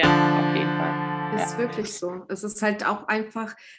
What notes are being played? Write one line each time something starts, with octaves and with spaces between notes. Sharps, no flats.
D3 F3 D4